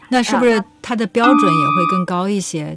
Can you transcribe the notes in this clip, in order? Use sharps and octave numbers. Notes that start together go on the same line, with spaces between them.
D4 D6 D#6